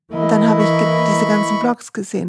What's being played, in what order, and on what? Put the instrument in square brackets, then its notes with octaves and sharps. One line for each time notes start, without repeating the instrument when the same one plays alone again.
[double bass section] E3 A#3 [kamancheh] E4 D#5
[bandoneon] B5 C#6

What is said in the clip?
und dann habe ich diese ganzen Blogs gesehen.